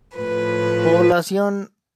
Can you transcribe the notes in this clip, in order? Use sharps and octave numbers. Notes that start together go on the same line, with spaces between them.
A2 F3 B4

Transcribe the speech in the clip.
población